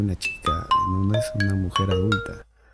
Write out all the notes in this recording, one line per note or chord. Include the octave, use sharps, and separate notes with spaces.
E7
D#6
C6
D#5
G#6
C#6
A#4
F6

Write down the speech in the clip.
una chica, no, es una mujer adulta.